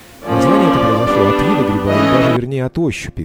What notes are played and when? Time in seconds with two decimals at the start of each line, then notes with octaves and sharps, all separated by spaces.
0.24 F3 A#3 C#4 D5
1.06 G3 B3 D4
1.87 E3 A3 C#4 D#5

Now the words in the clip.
Название это произошло от вида гриба, или даже вернее от ощупи.